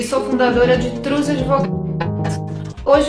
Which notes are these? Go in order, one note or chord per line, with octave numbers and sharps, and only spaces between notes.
G#3
B3
C#3
E3
A#2
A#3
C#3
E3
D#3
F#3
D#2
D#3
G#2
D#3
G#2
D#3